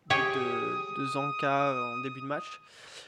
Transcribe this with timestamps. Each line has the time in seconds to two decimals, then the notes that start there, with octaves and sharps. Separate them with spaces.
0.10 G4 G#4 C#5 D#6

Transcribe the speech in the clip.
But de, de Zanka en début de match.